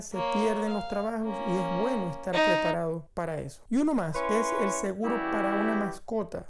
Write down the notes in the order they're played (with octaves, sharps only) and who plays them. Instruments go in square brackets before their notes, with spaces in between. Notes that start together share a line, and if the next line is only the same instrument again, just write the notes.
[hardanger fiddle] A#3 C#5
F5
A#3 C#4
[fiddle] D#4
[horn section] C#4 E4 B4 C#5 C6
C#3 E3 G3 E4 F#4 G4